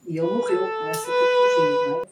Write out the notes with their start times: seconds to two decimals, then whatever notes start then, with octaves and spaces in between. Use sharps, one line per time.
0.21 B4
0.49 A4
1.07 B4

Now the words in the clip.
E ele morreu com essa patologia, não é?